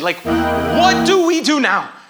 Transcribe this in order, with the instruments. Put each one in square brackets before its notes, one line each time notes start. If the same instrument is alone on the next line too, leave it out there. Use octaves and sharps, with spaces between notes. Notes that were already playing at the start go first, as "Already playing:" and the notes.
[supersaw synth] E2 A#3 E4 D#5 G5 F#6